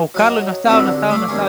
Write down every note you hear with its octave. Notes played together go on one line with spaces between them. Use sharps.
F#3 D#4 A5
C3 E3 D4 F#4 A4
D3
A3 D5 F5
B1 G2 D#3 G#4